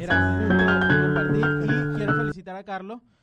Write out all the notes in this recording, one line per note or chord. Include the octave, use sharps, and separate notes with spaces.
F#2 F#6 G#6
F#3 G6
G#6
F6 G6
G6
D3 F#6 G#6
F6 G6
D3
F6 G6
D3 F#6 G#6
D3 E6 F#6